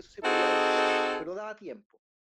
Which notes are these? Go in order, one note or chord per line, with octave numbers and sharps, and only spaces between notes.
C4 D#4 F#4 G#4 A4